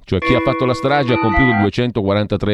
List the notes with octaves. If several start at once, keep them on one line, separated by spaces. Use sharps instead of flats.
E4 B4 C#6 A6 C7 D7
E4 A5 D#6 F#6 D7
F5 B6
B3 G5 F6